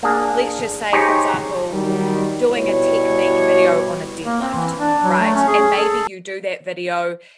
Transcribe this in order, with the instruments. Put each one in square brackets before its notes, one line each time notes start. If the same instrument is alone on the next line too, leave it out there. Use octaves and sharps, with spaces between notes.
[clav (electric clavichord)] A#3 D4 G#4
D#4 G4 G#4 C5 C#5
[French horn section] D#3 F#3 G3
B2 G3 E4 C#5
[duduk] A#3
C4
E3
D4
F#3
A3
C#4
G#4
A4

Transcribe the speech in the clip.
let's just say, for example, doing a technique video on a deadlift, right? And maybe you do that video